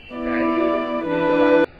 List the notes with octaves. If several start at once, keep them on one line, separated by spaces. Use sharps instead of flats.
B3 E4 D5
E3 D4 B4